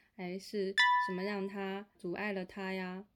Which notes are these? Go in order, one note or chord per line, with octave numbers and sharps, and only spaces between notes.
B5 A6